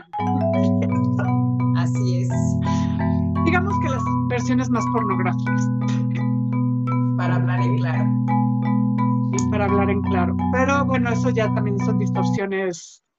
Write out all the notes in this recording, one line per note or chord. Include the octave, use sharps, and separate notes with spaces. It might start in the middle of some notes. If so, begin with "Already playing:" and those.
G#5
G#2 F#3 B3
F#5
E5
G#2 F#3 B3 C#5
B2 B3
B2 B3 F#5
B2 B3
B2 B3
F#2 E3 G#3 B3
F#2 E3 G#3 B3 B5
F#2 E3 G#3 B3
F#2 E3 G#3 B3 C#6
B2 B3 B5
E6
C#6
B2 B3 B5
B2 B3
B2 B3 C#6
B5
C#6
B2 G#3 B3
B2 G#3 B3 F#6
B2 G#3 B3
B2 G#3 B3
B2 B3
B2 B3 E6
B2 B3
B2 B3 B5
B2 G#3 B3
B2 G#3 B3 G#5
B2 G#3 B3
B2 G#3 B3 B5
F#2 F#3 B3
F#2 F#3 B3 C#6
F#2 F#3 B3
F#2 F#3 B3 G#5
B2 F#3 B3
B2 F#3 B3
B2 F#3 B3 B5
B2 F#3 B3
B2 F#3 B3 G#5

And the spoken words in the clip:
Así es. Digamos que las versiones más pornográficas. Para hablar en claro. Sí, para hablar en claro. Pero bueno, eso ya también son distorsiones